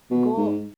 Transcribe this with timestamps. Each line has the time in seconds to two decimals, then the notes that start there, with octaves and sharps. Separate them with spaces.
0.11 B2
0.37 G#2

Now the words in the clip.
5